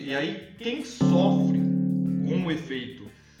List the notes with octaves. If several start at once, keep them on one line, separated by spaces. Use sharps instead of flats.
D3 F#3 C4